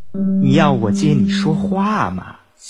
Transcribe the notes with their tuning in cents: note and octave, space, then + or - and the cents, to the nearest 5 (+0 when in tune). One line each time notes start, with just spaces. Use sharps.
G3 -30
G3 +15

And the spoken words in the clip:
你要我接你说话吗？